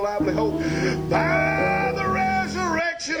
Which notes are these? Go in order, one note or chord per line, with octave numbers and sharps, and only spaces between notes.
D#2 D#4
E4
D#3 F#3
F#4
D#2 E5
E5
D#5
D#3 F#3 C#5
B4
E1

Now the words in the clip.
lively hope by the resurrection